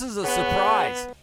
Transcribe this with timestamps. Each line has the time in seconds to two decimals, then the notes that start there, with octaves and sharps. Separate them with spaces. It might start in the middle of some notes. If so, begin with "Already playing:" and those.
0.24 B3 G#4 C#5 F#5